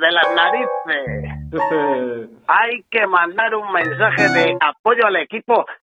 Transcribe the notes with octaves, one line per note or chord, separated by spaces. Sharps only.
B4 C5 D5 G5 G#5 C#6
D2
C#5 A5 A#5
C3 A6 A#6
E3 C4 D4 F#5
F4 C#5 A5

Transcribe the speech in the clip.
de las narices. Hay que mandar un mensaje de apoyo al equipo